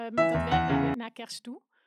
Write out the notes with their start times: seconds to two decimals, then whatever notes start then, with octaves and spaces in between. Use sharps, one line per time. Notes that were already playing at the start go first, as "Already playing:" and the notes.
0.17 E3 E5
0.34 E2
0.51 E2 F#5
0.70 C#3